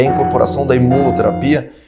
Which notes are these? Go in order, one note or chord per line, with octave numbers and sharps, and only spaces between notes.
F2 D#3 F#3 F#5
F2 D#3 F#3 F5